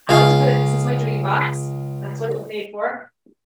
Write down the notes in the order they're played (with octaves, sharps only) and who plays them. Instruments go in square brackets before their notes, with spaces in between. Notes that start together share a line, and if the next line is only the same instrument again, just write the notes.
[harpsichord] C#2 G#4 F5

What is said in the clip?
I like to put it, this is my dream box. That's what it was made for.